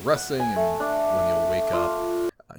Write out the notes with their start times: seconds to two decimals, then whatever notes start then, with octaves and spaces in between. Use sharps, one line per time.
0.16 F#5
0.40 G#5
0.56 A3
0.80 D4
1.73 F4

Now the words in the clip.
resting and when you'll wake up, uh,